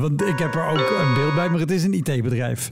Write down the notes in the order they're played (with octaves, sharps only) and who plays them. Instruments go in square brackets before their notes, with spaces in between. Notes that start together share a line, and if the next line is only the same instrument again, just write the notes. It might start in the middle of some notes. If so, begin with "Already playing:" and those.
[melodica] B4 C#5 A#5
[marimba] G4 C5 [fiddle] C#6 D#6